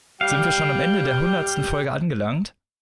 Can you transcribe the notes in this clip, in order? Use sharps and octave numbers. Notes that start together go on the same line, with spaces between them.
G3 F5 G5